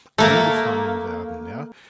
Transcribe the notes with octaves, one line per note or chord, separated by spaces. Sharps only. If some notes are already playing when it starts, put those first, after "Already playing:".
A3 A#3